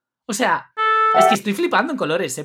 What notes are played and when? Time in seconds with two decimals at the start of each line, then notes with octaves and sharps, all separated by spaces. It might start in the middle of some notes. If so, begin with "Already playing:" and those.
0.78 A4
1.14 G4 A4 E5 F#5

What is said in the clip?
O sea, es que estoy flipando en colores, ¿eh?